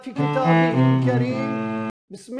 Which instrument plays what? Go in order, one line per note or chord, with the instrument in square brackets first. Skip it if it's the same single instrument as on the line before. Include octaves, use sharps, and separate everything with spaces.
[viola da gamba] D3
E3
C3
B2
A2